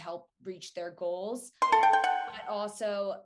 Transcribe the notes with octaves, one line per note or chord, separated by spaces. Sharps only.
C6
A4
G5
G5
F#5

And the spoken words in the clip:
help reach their goals. Yeah but also